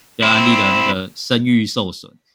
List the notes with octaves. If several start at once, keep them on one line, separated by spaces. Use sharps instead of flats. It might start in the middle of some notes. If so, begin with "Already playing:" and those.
C4 E4